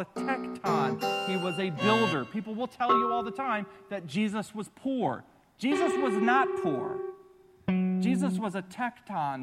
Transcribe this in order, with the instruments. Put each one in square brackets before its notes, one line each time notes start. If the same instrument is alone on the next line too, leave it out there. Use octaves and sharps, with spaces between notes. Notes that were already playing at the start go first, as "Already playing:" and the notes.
[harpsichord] B1
C3 D#3 A3
[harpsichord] G3 C4 B4 [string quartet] F6
[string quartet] B2 C#5 G6
[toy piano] G4 E6
[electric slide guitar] F#4 G4
[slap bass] F#3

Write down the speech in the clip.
a tekton. He was a builder. People will tell you all the time that Jesus was poor. Jesus was not poor. Jesus was a tekton.